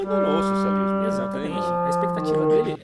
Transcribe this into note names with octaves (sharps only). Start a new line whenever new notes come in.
G3
F3
D#3
D#3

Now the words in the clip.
abandonou o socialismo. Exatamente. Tem, a expectativa dele